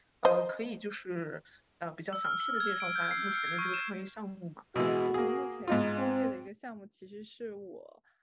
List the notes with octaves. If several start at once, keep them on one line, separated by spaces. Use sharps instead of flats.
C5 D#5
E6
F6
E6
G#6
D7
G6
C7
F6
G#6
C#6
E7
B2 E3 G#3 F#4
A#3 G#4
G#2 D#4 F4
C4